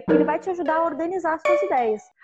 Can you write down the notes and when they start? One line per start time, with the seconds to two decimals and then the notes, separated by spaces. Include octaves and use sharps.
0.08 F#3 D4 D#4 A#4 C#5
0.66 C#5 D#5
1.45 D5 C#6 C#7 D7
1.77 F#5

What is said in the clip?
Porque ele vai te ajudar a organizar as suas ideias.